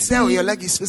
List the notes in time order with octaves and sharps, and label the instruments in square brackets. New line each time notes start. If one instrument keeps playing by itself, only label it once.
[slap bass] B3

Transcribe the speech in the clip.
Say, oh, your leg is smooth.